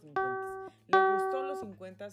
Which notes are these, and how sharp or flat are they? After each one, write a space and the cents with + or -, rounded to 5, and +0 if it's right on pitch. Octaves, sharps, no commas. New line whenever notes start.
G4 -40
G4 -45